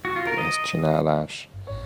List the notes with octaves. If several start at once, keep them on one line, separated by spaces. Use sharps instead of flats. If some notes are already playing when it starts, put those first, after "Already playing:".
F#4
F4
A#4
D#5